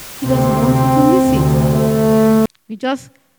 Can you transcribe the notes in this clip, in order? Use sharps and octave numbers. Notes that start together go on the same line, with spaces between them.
D2 C3 C4
D2 C3
A3